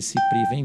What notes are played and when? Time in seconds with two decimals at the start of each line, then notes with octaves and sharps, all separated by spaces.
0.17 G5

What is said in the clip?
se priva em